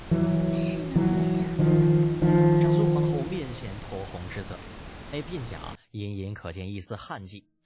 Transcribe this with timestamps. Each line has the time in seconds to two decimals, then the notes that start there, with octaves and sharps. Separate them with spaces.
0.11 E3 F#3
0.96 E3 F#3
1.59 D#3 F3
2.22 D#3 F3